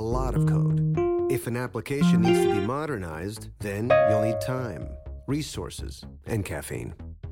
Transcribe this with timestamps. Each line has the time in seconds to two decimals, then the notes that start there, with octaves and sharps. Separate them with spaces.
0.12 G1
0.36 D#3
0.97 F4
2.01 F3
2.25 F4 G4 G5
3.90 C#5 D#5 F5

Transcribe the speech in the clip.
lot of code. If an application needs to be modernized, then you'll need time, resources, and caffeine.